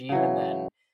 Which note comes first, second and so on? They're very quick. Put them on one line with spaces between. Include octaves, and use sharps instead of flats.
C#3 F#3 E3